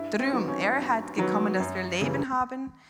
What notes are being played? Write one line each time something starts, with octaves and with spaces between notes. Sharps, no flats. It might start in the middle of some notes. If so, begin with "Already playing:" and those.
Already playing: G2 E4
C4
D#3 F#3 B3
C#4
G2
D#3 F#3 B3
F#2
C#3 E3 G3